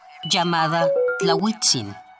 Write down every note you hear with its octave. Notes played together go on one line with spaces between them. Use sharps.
F#7
G7
D6
C#5
B4
F6
G4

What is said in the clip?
llamada Tlahuitzin,